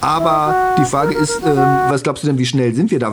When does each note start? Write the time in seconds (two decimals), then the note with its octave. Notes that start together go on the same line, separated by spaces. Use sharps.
0.17 E4
0.45 F#4
1.00 A#4
1.13 A#4
1.27 A#4
1.41 F#4
1.55 F#4